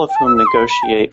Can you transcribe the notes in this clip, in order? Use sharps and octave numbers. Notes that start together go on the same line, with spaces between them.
G5
A5
E6
E6
C6
B5
B5
G5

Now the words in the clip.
of whom negotiate